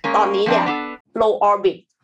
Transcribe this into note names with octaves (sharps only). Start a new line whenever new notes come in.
G#3 A#3 C#4
F3 C4 D4
B3 D4 A4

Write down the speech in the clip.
ตอนนี้เนี่ย low orbit